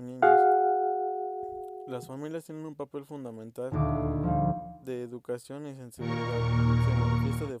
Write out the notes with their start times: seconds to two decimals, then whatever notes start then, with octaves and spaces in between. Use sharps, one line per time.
0.22 F#4 G#4 F5 F#5
3.71 D#1 D2 D6
4.23 F3 G3
5.96 D#2 A#2 A#4 C#6